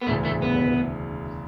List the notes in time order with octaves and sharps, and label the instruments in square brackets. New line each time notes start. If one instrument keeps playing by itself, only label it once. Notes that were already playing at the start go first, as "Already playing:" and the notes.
[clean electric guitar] B3
[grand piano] E1 D2 C#3 E3 [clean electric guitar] A3
[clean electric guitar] A3
B3